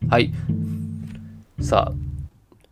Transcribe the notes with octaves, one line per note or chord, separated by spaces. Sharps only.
F1 A#2 D#3 F3
G2 D#3 E3 A3
F#1 D2 C3 D4